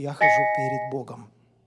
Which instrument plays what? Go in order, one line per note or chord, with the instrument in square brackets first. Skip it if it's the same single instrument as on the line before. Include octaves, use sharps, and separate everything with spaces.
[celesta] D#5 G#5 A#6 B6 C#7